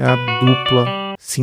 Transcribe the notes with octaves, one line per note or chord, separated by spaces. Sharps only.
B4
F#4
D5
D5
G3